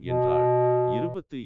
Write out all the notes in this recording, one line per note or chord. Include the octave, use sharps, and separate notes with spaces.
B2